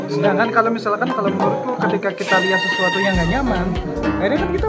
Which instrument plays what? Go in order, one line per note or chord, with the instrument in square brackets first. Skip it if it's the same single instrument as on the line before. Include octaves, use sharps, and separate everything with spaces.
[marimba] G#4
[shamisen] G3 C5
[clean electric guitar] G2 C4
[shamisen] D#4 G4 A#5 [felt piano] B4 C5 G#5 [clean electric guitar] G5
[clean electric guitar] F#3 E4 C5 [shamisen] G4 [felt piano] A5
[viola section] A#5
[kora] F#4
G#2 D#3 D4
F3 A3